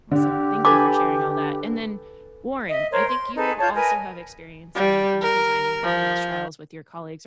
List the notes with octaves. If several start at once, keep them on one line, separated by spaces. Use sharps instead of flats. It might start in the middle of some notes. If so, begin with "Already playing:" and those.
D3 G4
A4 B4 G#5 D6
D#5 E5
A#4 C5 C#5
C6
D#4 G#4 A4 B4
F4 C#5 A5 G6
A#4 B4 D#5 G#5
G3
A#4
F3